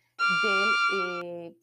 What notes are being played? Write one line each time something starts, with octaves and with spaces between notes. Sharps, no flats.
D6 F6